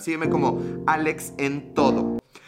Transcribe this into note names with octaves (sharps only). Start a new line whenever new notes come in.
D2 C3 F3 A#3 F4
A#1 A#2 A#3 D4 F4